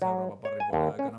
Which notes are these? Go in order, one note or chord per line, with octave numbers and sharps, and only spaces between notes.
F#3
C#5
G#5
D#2
C#4